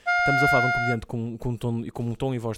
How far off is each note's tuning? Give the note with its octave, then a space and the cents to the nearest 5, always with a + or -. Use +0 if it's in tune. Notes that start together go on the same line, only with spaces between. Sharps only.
F5 +25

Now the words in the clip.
estamos a falar de um comediante com, com, um, tom, com um tom e voz